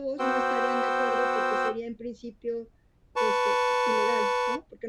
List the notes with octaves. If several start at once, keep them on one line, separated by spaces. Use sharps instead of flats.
B3 F#4 C5 G5 E6
B4 A5 C#6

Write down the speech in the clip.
voz, no estarían de acuerdo porque sería en principio este, ilegal, ¿no? Porque